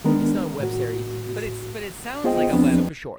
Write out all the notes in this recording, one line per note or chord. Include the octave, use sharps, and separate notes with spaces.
D#3 G#3 B3 D4 A#4
A2 F#4
B3 F4 G#4 C5 D#5 G5
E2 F3 B3 C4 D4